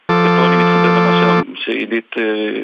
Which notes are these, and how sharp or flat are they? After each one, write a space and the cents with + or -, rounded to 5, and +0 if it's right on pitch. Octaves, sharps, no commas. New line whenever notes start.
F3 +5 A4 +0 D6 +0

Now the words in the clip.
ופה אני מתחבר למה שעידית